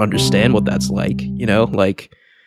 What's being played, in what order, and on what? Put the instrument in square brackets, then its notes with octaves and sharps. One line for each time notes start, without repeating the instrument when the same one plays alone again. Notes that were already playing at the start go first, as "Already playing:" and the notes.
[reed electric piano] D2 C3 G3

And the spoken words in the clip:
understand what that's like, you know? Like